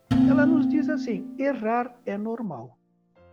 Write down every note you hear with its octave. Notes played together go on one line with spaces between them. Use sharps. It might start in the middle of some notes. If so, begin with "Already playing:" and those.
A#3 C4